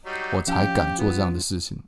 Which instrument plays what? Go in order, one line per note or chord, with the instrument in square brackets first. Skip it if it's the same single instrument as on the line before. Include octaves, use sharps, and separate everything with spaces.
[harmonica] F#3 G3 D#4
[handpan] F3 C#4 F5 [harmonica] G4
[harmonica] B3 [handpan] F4